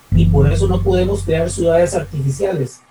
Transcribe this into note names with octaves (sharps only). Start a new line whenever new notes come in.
F#1 E3